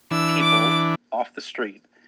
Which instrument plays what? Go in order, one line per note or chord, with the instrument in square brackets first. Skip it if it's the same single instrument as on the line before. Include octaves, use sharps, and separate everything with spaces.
[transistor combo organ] E3 D4 [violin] E6
[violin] D6